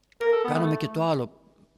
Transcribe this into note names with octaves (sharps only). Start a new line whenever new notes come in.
A#4
A4
B3
A3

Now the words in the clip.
Κάναμε και το άλλο